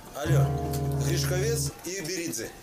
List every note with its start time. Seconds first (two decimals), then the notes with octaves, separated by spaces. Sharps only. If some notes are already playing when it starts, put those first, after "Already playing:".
0.24 D#2 C#3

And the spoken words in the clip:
алло, Гришковец и Беридзе.